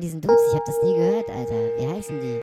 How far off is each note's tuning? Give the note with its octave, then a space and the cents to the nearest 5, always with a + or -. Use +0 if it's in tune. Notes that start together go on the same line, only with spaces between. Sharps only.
A#4 +0 G#5 -30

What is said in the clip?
diesen Dudes. Ich habe das nie gehört, Alter. Wie heißen die?